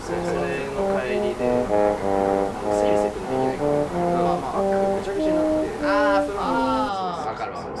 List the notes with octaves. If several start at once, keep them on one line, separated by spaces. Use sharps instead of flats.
F3
G3
G#3
B2
G#2
G2
G#2
C3
D3
F3
G3
D#4
D4
C4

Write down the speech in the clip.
そうねそれの帰りでもう整理整頓できないから。うん。まあまあ。バッグがぐちゃぐちゃになって。ああ、それもあーわかるわ。